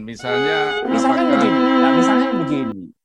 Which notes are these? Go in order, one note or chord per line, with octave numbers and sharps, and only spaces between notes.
G#4 F#5
C4 E4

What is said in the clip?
Misalnya Misalkan apakah... begini, ya misalnya begini.